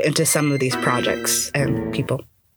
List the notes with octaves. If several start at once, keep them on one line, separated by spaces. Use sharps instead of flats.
C7
A#2 B3 E4 F#4 E6 G6 B6
A#1 E2 A2 A#3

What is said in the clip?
into some of these projects and people.